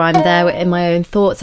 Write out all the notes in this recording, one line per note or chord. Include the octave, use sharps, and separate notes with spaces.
D#4 F#4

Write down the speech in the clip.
I'm there in my own thoughts.